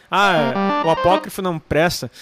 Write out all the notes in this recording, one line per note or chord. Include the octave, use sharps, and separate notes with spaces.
F5
A#3
G3
D4
A#5
C5
D#4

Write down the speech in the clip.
Ah, o apócrifo não presta.